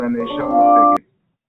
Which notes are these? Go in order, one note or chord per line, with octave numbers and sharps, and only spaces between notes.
C#5
D4
C4
F4
D5